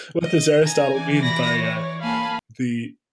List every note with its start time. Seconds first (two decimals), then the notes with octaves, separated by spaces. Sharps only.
0.20 D#5
0.64 G#5 A#5
0.94 E3 D5
1.23 B5 A#6
1.58 C#5
2.02 A#3 F5 G#5 A5 B5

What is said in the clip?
What does Aristotle mean by uh, the